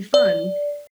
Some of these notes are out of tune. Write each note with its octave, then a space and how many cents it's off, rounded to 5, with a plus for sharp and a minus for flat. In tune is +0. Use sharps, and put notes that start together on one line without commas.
D5 -10